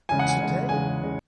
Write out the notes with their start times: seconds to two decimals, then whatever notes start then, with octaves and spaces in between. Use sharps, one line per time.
0.09 E2 C#3 G#3 G#5
0.19 F#5
0.29 G#5
0.39 E2 C#3 G#3
0.69 E2 C#3 G#3 G#5
1.01 C#3 G#3